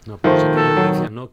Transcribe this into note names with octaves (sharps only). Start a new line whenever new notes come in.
D#3 F3 A3 C5
A4
F#3